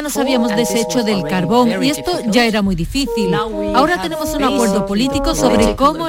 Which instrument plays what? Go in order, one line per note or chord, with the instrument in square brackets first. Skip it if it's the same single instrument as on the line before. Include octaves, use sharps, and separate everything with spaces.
[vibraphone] B4 D#5 G#5 A#5
[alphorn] A#4
D#4
D#4
G3
C#4
G#2